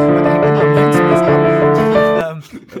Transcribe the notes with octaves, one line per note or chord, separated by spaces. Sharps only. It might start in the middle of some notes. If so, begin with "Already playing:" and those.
Already playing: D3 D4 E4
F3
D4
D3
D3
D3
F3
E4
D3
E4
D3
A3
D5